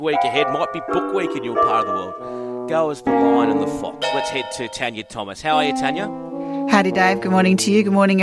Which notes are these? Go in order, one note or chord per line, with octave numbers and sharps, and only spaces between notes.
C5 F5 G5 G#5 B5
G#4 C5 E5
D4 G4 B4 C#6 E6
E4 C6
G#4 A#4 D#5 E5 C6 D6
B2
A#3 C#4
D3
B4 C5 D#5 E5 G#5 A#5
C4
E3
C#4
A#2
A2
A2